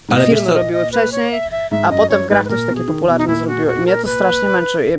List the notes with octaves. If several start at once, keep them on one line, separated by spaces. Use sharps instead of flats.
G#2
A#2 D#5
E5
D#5
D#5
B4
C#5
E5
E5
G#2 E5
F#2 D#5
F#2 C#5
G#2 B4
B4
A#2 A#4
B2
G#4
D#3
B2
D#4
A#2 E4
F#4
F#4
A#4
B4